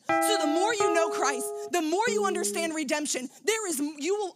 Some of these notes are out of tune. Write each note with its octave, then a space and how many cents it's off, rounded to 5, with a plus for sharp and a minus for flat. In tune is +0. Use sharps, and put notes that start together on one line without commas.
E4 +0 E5 +0 G5 +35
G#4 +0 F5 -35
G#3 +0 G#4 -40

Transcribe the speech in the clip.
So the more you know Christ, the more you understand redemption, there is you will